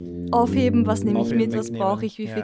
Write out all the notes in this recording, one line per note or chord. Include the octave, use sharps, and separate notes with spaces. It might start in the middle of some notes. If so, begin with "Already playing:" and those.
Already playing: F2
G2
A#2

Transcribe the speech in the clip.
Aufheben, was nehme ich Aufheben, mit, was brauche ich, wie viel ja.